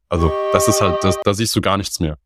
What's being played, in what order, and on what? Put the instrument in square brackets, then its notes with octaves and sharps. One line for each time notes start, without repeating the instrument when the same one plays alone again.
[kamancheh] G4 D#5 [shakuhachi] C#6